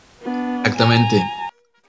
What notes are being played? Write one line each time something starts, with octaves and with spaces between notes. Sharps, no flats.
B3 D4
G#5 A#5